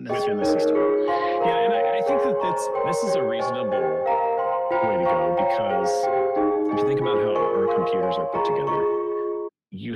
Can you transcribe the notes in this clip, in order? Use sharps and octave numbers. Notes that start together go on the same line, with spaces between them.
G#4 D#5 G5
D#4 A#4 C#5
F4 G#4 C#5
C5 F5 G#5 C6
A#4 F5 A#5
A#4 C#5 G5
G#4 C#5 G#5 C6
C5 D#5 A#5 C#6
A#4 C#5 G5 C6
G4 C#5 G5
C5 D#5 G#5 C#6
G4 C5 D#5 G5
A#4 F5 A#5
C5 G5 C6
F4 C5 G5 A#5
C5 F5 A#5 C#6
C#5 G5 A#5
G#4 C5 F5
G4 C5 G5
D#4 G#4 D#5
G#4 D#5 G#5
F4 G#4 C5
A#4 D#5 G#5 C#6
A#4 F5 C6
C#5 G#5 C6
F4 G#4 D#5 A#5 C#6
F4 G#4 D#5 A#5 C#6